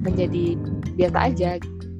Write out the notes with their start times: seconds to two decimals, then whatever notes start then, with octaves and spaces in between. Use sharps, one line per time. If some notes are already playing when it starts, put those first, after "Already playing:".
0.10 D#2 G#2 B2 D3
1.08 E2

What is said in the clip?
menjadi biasa aja.